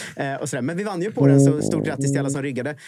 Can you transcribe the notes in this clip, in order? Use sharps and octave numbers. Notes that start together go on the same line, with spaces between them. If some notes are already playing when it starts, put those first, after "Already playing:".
C#3
G#1
C#3